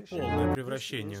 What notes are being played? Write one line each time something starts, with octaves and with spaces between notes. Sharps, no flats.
F2 D3 F#3 G#3 G#4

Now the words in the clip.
полное превращение,